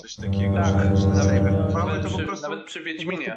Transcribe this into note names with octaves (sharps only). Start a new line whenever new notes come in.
F1 G2